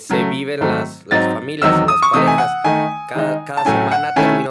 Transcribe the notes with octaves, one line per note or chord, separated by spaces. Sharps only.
C#3 F#3 A3
G#2 D#3 F#3 A3 C4
G#2 F#3 C4 D#4 A6
E2 D#3 F#3 C4 D#4 E6
D#6
C#6
C3 E3 A3 D#4 D#6
G#5
F#5
D#3 A3 D#4 G#5
D#3 G#3 D#4
A5
A2 F#3 A3 C#4 G#5
F#5
D#3 A3 C#4 E4 G#5